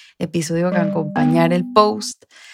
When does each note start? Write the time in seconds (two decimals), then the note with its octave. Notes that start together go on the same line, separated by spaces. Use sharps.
0.72 G3
1.16 B3